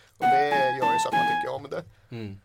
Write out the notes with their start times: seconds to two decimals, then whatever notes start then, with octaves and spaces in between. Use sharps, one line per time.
0.22 F#5
0.51 G#5
0.82 A5
1.13 G#5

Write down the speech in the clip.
Och det gör ju så att man tycker om det.